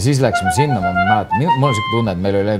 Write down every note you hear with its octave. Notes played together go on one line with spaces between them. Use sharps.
F5
F#5
A5
F#5
F5
F5
F#5
A5
A#5
C6